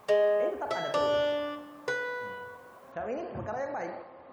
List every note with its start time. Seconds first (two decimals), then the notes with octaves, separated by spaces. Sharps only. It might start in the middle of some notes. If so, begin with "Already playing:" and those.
0.09 G#3
0.71 E5
0.94 D4
1.88 B4